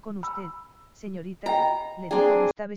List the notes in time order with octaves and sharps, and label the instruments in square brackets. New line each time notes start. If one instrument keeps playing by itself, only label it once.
[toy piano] B5 E6
[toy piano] F4 D#5 G5 [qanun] A#5
[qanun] C4 G#4 [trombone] D4 [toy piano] G5 A#5 C6